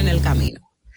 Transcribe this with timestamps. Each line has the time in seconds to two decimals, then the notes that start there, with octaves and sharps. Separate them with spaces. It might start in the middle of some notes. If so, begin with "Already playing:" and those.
Already playing: D2 C#3